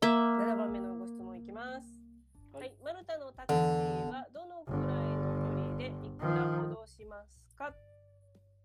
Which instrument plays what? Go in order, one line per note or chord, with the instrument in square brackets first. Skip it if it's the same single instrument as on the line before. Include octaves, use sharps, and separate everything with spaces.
[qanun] A#3 E5
[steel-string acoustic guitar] E2 [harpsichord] D3
[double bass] G1 D3
D#3 F3